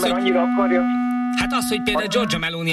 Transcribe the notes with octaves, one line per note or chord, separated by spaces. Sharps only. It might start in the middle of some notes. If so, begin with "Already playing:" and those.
Already playing: B3
G3
G#3
A3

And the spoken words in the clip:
mert annyira akarja. Hát az, hogy például Giorgia Meloni,